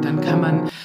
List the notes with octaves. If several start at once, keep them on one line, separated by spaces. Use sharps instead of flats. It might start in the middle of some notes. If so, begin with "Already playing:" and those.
Already playing: B2 D#3
F#3
C#3 F3
D#3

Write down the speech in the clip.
Dann kann man